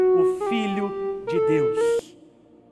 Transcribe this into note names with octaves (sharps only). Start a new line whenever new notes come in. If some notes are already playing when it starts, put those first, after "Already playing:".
Already playing: F#4
G#4
G4
A#4
A4
A4
A#4